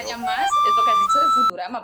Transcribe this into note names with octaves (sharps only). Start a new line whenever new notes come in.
F#5
G5
D6
E6